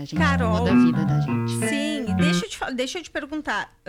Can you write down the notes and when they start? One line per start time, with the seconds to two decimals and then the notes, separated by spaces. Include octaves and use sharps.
0.16 F2
0.69 B2
0.93 C2
1.08 D2
1.28 A#2
1.62 A3
2.07 F#2
2.19 F3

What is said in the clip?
A gente Carol, muda a vida da gente. Sim, deixa eu, te, deixa eu te perguntar.